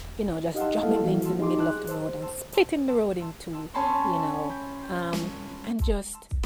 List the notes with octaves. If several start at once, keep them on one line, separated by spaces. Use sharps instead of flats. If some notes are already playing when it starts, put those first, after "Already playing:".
D#4 G4 D#5 F5 F#5
G3 G#3 A#3 E4 A4 F5
E3 F#3 E4 F#4
D#4 G4 G#4 C6 D6
F#6
C5
C#4 C#5 G#5 A5 B5 C6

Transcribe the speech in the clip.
you know, just dropping things in the middle of the road and splitting the road in two, you know, um, and just